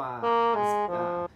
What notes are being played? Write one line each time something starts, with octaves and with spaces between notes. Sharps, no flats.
A#3
G#3
F3